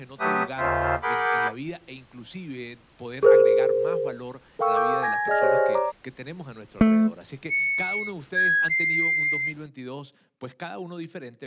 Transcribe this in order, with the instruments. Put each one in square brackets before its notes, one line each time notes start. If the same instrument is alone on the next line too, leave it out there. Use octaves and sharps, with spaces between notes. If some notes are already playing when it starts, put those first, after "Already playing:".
[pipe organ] F#3 A3 G4 B4 E5 D#6
D#2 C#3 F4 C5 E5
G#4 A#4 F#5 B5 D6 G6
[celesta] G#4 A#4 C5
[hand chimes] A4 A#4 F5 G5 C#6 E6
D6 G6
G#5 G#6 A#6
G#4 D5 D#5 G#5 F6 A#6
G4 C5 C#5
D5 A#5 D6
[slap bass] A3
[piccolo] C#7
G#6
C7